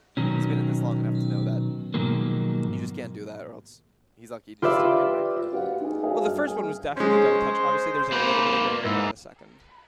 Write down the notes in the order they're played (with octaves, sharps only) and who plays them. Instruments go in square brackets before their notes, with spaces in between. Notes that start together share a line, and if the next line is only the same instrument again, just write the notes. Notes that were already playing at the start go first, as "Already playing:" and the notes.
[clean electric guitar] B2 D#3 F#3 C#4
G#2 B2 D#3 F3 F#3 A#3
[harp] F4 G4 B4 D5 E5
[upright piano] F#4 G4 F5 F#5
D#4 G#4
F#4 G#4 A4 C#5 E5 F5
G2 D#5 F6
G#4
[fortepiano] G#3 C#4 [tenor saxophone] C5
[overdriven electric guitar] A#3 B4
[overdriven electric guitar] G#2 [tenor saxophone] E4